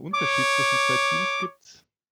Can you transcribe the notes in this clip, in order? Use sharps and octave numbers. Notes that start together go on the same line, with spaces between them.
C#5 D6